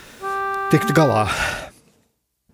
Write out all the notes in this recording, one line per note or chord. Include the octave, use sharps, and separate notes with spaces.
G4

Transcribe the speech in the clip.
tikt galā.